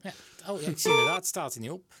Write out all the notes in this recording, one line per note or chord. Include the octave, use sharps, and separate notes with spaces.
A4 A#4 D6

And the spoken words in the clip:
Ja. Oh, ik zie inderdaad, staat er niet op.